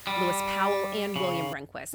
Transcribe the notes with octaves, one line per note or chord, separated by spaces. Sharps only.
G3
C#3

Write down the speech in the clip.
Lewis Powell, and William Rehnquist.